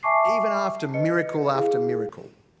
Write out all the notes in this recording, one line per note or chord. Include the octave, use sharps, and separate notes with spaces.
E5 G#5 A5 C#6 D6 C7
B4 D#5 C#7
E4 G4 G#4 F5